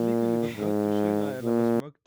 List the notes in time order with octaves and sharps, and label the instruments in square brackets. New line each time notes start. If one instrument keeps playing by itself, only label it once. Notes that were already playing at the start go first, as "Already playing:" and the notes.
Already playing: [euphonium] A#2
G#2
A#2